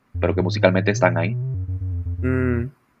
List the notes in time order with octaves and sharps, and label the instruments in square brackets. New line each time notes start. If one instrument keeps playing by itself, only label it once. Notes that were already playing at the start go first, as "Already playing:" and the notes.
[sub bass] F2
F#2
G#2
A2
B2
A#2
A2
B2
C3
F#2
F#2
F#2
F2
F2
F2
F#2
F2